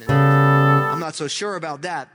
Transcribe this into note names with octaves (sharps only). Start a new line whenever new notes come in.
C#3 G3 B3 A4